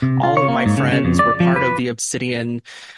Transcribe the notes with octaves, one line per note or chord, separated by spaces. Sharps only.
C3
F4
C#5
A#3
G#2
C#3
C#3
F2
D5
F3
B4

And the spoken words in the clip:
All of my friends were part of the Obsidian